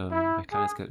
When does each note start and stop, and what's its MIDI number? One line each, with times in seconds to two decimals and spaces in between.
0.12 0.38 64
0.52 0.73 68